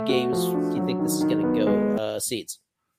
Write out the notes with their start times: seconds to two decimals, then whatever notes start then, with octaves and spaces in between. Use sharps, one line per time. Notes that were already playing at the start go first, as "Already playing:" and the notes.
Already playing: A3
0.09 F#4
0.33 F3
0.54 D4
0.77 F#3
0.99 D#3
1.21 D#3
1.43 B3
1.67 G#3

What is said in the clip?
games do you think this is going to go? Uh, seeds.